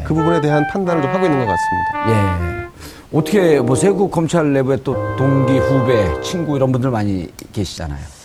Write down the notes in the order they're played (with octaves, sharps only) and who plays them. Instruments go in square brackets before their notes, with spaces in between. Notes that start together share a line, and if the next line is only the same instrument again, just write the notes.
[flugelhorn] A4
G5
F#3
A5
D4
F4
[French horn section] E3 F3 D4 D#4 G4 A#4
[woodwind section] C2 C5 [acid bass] G#2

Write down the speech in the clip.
그 부분에 대한 판단을 좀 하고 있는 것 같습니다. 예. 어떻게 보세요? 그 검찰 내부에 또 동기, 후배, 친구 이런 분들 많이 계시잖아요.